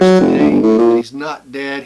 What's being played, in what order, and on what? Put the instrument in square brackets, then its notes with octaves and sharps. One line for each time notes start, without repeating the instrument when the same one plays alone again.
[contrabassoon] F#3
F1
D2
G1
A2
A#2